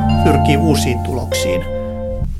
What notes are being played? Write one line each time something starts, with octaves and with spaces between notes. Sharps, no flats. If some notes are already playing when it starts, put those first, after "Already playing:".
Already playing: F2 D3 A3 G5 A5
F5
C5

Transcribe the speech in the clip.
pyrkii uusiin tuloksiin,